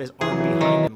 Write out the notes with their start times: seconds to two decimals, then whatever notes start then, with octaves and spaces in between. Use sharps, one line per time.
0.21 E3 G#4
0.31 F#3
0.40 E3
0.61 D#3